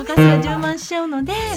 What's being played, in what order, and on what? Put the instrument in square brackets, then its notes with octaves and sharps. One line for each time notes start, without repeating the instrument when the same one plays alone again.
[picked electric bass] D#3